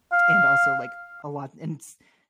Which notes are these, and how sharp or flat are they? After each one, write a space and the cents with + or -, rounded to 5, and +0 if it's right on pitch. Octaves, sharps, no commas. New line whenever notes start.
F5 +0